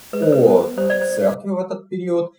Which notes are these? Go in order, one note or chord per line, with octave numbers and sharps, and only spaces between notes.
G#3 B4
C5
B4
B3
G3 C5
D5
C5